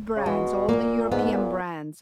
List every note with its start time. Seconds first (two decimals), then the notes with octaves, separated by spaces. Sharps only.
0.17 C#3
0.26 B2 G#3
0.69 A#2 A#3
1.12 G#2 B3
1.33 A#2